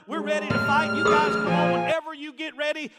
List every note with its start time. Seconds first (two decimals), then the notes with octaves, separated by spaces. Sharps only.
0.10 G3 G#3
0.50 A2 F6
1.05 A1 D2 F#3 G#4 D#6
1.46 A#2 F3 G#5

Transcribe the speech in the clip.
We're ready to fight. You guys come on whenever you get ready.